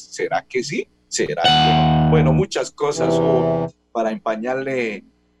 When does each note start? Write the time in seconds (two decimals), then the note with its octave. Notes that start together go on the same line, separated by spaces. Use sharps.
1.45 D#2 F#5
2.95 E2 C3 E3